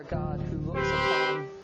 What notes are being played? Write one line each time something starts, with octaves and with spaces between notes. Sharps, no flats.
D1 G1 F3
C4 G4 B4 C5